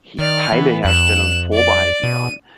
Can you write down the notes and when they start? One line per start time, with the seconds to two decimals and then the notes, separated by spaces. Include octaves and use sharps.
0.19 D#3 D5 F6
0.52 E3 B3
0.85 F2 F#6 E7
1.54 D5
2.04 B2 D#7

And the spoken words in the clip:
Teileherstellern vorbehalten waren.